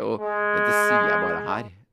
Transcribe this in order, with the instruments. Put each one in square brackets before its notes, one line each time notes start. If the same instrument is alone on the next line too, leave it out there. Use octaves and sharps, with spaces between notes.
[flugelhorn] G#3